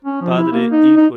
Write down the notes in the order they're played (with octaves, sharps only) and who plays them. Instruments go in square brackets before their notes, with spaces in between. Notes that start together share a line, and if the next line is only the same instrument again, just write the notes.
[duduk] C#4
F3
E4
A#3
D#4
D#4